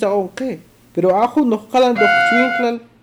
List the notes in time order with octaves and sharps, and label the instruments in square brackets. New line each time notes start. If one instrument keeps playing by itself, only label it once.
[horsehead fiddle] F5 F#5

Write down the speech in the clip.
onqe, pero ajo nojqalan tojqchwinklal